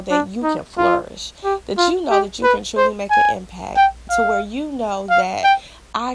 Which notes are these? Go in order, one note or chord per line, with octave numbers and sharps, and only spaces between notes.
D4
D#4
F4
G4
F4
G4
B4
C5
G#5
G5
F5
F5
G5